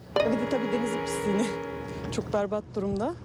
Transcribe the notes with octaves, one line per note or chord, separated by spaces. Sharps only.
E3 C#4 G#4 A#4 D5 D#5